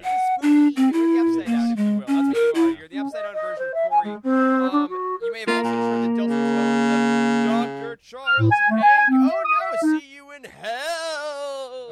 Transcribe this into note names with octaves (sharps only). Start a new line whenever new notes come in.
F#5
D4
C4
E4
A#3
G#3
C#4
A#4
E4
C#4
D#5
D#5
C5
E5
G#5
G#3
C4
D4
F#4
A#4
A#3 F4 A#4
A#2
C#3
F6
A2
G#5
A3
G#5
G#5
C4
E5
D#6
E5
D#4